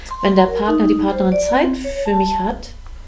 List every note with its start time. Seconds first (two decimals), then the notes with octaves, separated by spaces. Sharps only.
0.11 C6
0.47 A#4
0.68 D#4
1.11 C5
1.32 D5
1.53 C4
1.84 C#5
2.06 A5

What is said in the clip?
wenn der Partner, die Partnerin Zeit für mich hat,